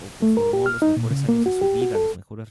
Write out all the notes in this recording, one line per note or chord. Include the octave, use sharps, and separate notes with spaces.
A3
A#4
G4
F6
D#4
A#2
C#3
A#3
F#4
G4
F#4
A4